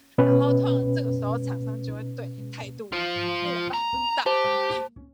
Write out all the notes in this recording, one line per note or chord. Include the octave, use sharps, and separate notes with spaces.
B2 C#4 B4
F4 C5
A#5
G4 C5 A5